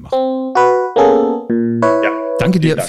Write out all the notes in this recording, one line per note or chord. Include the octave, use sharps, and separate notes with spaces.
C4
F#4 B4
A#3 B3 C#4 G#4 A4
A#2
E4 B4 C#5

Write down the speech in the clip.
machen. Ja. Danke dir Dank.